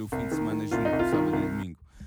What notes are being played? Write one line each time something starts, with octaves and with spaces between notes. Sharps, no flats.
C2
D#3
D#3
C2 F4
D#4
C2
F4
D#3
C2